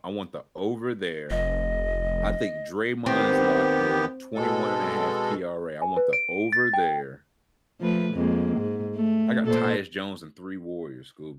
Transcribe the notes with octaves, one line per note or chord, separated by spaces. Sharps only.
F1 D#5
D#2 B3 C4 G4
B2 G#3 A4
G#5
B4
D7
A6
G5
F3 A3 B4
F2 G#3 A#3
G#2
A3
A#2 A4 C5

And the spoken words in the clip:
I want the over there. I think Draymond is locked in 21 and a half PRA. I want the over there. I got Tyus Jones and three Warriors, Scoob.